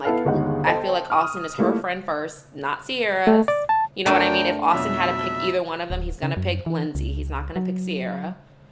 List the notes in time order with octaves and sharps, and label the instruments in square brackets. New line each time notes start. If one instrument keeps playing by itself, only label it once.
[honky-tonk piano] B3 E4 A4 B4 F5
G1 D#2 G#3 D#4 F5 F#5
A4 C5 D#5 G5 A5
D#6 F6
G3 A3 A#3 E4 F4
[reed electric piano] A3
D5
A5
[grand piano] F2 A#4 D#7 [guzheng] A3 D4 A5 [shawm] G5
[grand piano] F2 B2 F#3 [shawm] E5
[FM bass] D1
C#3
F#2
E3
C#2
F#3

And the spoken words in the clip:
Like, I feel like Austin is her friend first, not Ciara's. You know what I mean? If Austin had to pick either one of them, he's going to pick Lindsay. He's not going to pick Ciara.